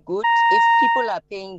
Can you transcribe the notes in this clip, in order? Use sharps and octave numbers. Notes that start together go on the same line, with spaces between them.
A#5